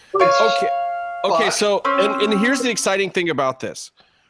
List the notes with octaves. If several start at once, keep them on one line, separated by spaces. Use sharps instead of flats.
C#5 F5
C4 C#4